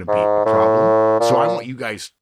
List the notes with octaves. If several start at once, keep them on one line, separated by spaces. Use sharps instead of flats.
G#2
A2
A#2